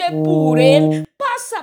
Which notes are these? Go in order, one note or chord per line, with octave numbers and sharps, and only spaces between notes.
D#3